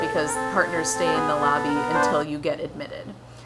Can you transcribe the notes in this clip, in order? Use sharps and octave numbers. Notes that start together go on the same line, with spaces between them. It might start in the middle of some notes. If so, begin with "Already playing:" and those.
Already playing: A4
C4
A#4
C4 A4
F4
C4
C4
A4
B3 G#4
B3
A4
B3
A#4
B3
D4 C5
B4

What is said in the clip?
because partners stay in the lobby until you get admitted.